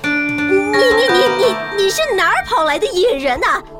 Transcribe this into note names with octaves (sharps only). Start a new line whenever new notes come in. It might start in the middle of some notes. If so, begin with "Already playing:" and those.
D4 D7
D4 D7
C#4 A#6
C4
B3 G6
A#3
A3 D6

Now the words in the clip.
你你你你你是哪儿跑来的野人呐？